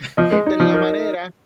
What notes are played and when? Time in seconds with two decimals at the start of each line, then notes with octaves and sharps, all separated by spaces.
0.17 F3 D#5
0.32 G#3
0.46 D#4
0.60 F3
0.74 A#4